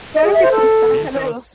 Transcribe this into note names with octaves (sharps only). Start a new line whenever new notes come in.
D#5
G#4
E5
C5
A4